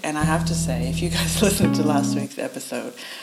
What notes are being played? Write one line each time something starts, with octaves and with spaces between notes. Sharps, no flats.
D#1 E3
B2 G#3 A#3 C#4